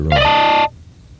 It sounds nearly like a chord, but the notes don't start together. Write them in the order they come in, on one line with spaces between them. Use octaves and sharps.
F5 D5 D#5 A5